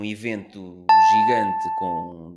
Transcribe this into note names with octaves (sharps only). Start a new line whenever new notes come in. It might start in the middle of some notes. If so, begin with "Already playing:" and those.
A5